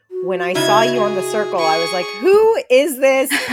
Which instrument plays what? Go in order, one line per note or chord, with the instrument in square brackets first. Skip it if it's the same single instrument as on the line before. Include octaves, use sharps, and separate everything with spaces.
[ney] F#4
[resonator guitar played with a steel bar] C#3 D#4 E4 [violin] G#6
[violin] G#4
G#4 C#6